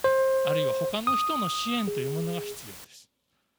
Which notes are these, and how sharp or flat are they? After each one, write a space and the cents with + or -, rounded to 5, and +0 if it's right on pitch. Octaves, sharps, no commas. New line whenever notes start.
C5 +20
D#6 -5
G#4 -10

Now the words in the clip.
あるいは他の人の支援というものが必要です